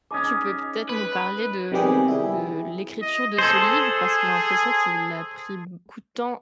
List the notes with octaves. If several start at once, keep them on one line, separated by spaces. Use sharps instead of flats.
C#4 D#4 G#4 D6 D#6
B4
C3 D#3 G3 B3 G4 G#4
E4 G#4
D#5
G#4 A4 C5